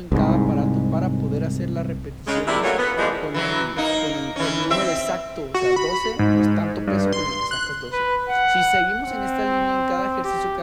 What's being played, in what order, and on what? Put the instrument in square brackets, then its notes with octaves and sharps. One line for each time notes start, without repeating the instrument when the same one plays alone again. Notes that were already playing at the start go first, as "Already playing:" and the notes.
[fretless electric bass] C2 G#2
[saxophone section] C#3 G#3
C3 A#3 D4 E4
F#3 A3 A#3 C#4 F#4
B3
E3 F3 G3 G#3 A#3 C4
[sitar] E3 F#3
A#3 D#4
E3 C#4
C4 E5
[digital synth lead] F#4
B5
G#2
G2
C6
F#6
[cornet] B4
F#5
C4
G4